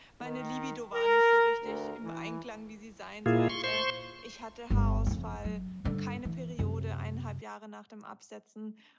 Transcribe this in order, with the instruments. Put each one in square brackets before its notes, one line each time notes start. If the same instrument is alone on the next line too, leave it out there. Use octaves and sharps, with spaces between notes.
[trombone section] D#3
A#4
D2
E3
[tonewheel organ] A#2 A#3 E4 F4 G#4
C6 C#6
C5 C6 C#6
[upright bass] G1 G3
F2 C#3
F#3
G2 D3
E3
F#2 C3